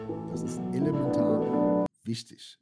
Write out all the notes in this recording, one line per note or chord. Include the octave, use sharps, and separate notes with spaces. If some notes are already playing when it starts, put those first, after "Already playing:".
Already playing: A2 A4
E3
B2
F#3
A2 E4
D4
E3 B3
D4
B3
B2 A3
B3
F#3 D4
B3